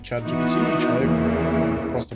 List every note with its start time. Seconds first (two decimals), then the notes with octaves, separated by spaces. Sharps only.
0.22 E3 B3 D#4 F#4
1.02 E2 C#3 E3 A#3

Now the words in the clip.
чат GPT, и человек так просто